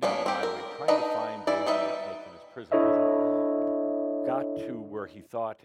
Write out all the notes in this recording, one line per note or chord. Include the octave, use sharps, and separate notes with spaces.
G3 A#3 B3 C#4 D4
C4 G4
A#4
D4 D#4 B4 D#5 A#5
E3 E4 D5
G3 D#4 B4 E5
D4 E4 A4 C#5 D#5 E5